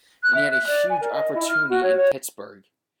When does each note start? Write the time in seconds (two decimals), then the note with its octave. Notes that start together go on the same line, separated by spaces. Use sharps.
0.22 F#6
0.34 E5
0.50 F#6
0.66 D5
0.89 G#5
1.00 A#4
1.13 D#5
1.34 E4
1.47 F6
1.69 F#4
1.82 C#5
1.96 C#5